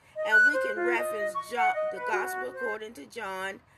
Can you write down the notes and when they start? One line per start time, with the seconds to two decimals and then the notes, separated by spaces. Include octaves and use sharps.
0.16 D#5
0.32 F#6
0.53 C5
0.76 F4
0.98 D#5
1.34 C#6
1.55 F#5
1.74 D#5
1.96 B4
2.12 F#4
2.54 C5